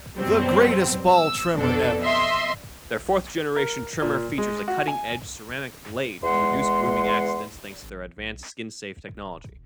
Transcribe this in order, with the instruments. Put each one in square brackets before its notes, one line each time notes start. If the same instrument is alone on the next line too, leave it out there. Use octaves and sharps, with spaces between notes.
[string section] F#2 B2 F#3 G3 C4
E6
F2 B2 D4 A4
D#5 E5 C6
[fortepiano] A#4
A#2
G#3
F#4
G#5
[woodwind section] E2 G#3 F#5 C6